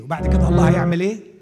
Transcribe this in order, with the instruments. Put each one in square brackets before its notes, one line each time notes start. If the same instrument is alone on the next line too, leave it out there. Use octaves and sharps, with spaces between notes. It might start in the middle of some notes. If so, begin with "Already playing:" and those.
[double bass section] C#2 C3 F#3
F3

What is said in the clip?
وبعد كده الله هيعمل إيه؟